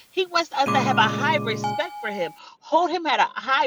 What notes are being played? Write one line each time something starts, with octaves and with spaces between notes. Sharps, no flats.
A#2 C#3 G#3 D6 D#7
G#5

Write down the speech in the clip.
He wants us to have a high respect for him, hold him at a high